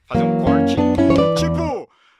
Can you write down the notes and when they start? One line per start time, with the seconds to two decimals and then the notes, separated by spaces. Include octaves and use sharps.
0.14 E3 F#3 A#3
0.46 F#2 A#3 C#4
0.77 F#2 B3 D4
0.98 C#4 E4
1.09 E3 C#5
1.18 B4 D5
1.39 E2